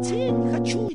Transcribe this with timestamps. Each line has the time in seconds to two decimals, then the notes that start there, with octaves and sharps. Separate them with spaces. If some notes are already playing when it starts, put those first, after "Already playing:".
Already playing: A#2 B3
0.27 A#2 A#3 C#4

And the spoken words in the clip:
тень хочу и